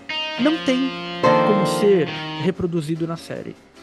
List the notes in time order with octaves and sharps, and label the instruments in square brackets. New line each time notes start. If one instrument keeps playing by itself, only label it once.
[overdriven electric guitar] D#4
F3
[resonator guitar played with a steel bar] D#3 A#3 D4 A4 C5
[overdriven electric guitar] D#3